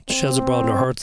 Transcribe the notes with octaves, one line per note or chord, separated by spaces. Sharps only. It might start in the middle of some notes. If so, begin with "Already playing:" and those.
C4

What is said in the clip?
sheds abroad in our hearts